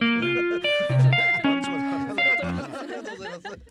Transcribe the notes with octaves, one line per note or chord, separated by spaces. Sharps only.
A#3
F4
D5
C3
F5
C#4
C#4
F5
F2